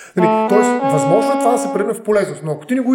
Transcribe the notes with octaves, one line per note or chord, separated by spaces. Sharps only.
A3
B3
C#4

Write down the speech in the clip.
Нали, тоест, възможно е това да се превърне в полезност, но ако ти не го